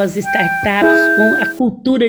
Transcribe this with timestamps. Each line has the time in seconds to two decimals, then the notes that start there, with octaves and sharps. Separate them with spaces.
0.23 G5
0.82 E4 G#4 G6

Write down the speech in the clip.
as startups, com a cultura